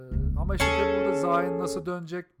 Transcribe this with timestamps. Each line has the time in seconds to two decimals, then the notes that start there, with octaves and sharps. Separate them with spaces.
0.11 D#1 C#2
0.60 D#2 C#4 G#4 A4